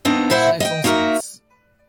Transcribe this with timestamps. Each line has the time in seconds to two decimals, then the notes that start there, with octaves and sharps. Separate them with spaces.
0.05 D#2 B3 C4 D4 D#4
0.30 A#2 E4 C5 E5 F#5
0.60 D#5 F#5 G5
0.84 A#3 D#4 F#4 G4 A#4 E5